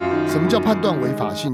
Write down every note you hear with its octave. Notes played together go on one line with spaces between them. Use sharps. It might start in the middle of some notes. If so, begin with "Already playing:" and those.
Already playing: F#2 F4
D#3
F#2
F#2
F#2
D#3
G#3
G#3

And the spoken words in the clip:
什么叫判断违法性？